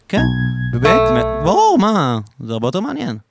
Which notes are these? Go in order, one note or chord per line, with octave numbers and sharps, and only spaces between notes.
B1 G#6
A3